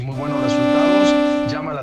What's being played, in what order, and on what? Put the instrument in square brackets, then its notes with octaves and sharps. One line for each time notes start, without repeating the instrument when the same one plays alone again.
[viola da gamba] C4 D4